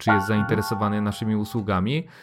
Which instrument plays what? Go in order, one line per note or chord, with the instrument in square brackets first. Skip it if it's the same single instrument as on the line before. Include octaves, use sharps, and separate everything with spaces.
[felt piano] F5 G5 A5 C#6 F6 F#6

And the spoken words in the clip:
czy jest zainteresowany naszymi usługami,